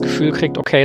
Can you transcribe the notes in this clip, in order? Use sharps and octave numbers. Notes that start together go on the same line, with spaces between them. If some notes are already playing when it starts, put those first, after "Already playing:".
Already playing: C#2 C#3 F3 G#3 B3